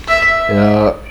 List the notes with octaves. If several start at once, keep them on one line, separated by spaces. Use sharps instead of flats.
E5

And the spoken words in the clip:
ja